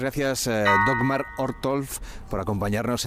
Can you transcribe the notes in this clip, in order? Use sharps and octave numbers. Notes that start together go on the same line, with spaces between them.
A#5 C#6 D#6 F#6 A#6 B6